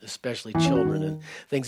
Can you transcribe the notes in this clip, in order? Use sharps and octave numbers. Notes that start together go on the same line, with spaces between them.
E3
C#4
F#4
D#3